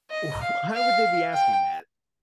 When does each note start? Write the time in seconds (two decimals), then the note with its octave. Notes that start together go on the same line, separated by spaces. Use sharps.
0.11 D#5
0.42 F5
0.72 F5
1.33 G5